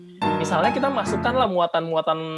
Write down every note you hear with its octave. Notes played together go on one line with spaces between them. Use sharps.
G2 D#3 F#3 A5
G#5
F2 C#3 F3 A3